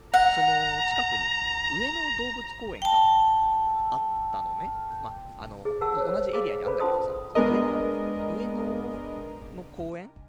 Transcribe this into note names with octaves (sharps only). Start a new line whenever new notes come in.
F#5 A#5
G5 A5
G#4 D#5
G4 A#4 F#5 A5 E6
C5 C#5
G#4 D#5 F5 D6
A4 B4 C5 D5 B5
C#4 F4 C5 A5 C6 D#6
G#3 B3 D4 A#4 D#5